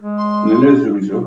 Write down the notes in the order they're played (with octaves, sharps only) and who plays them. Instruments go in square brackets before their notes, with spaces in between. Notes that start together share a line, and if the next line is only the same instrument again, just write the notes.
[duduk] G#3
[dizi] C6